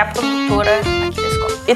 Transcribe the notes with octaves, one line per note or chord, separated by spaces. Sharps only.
C#4
G#4
F4
A4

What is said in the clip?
a produtora aqui da escola. E